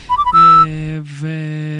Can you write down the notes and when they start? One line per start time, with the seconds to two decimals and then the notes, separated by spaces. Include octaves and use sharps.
0.10 B5
0.18 D6
0.25 B5
0.33 E6